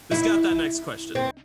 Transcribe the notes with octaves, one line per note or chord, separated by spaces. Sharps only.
E4
C4